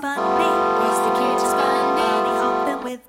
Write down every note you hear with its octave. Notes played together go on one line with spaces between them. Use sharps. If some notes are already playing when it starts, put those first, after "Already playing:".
G3 A3 B3 F4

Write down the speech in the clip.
bunny. was the cutest bunny. Bunny hopping with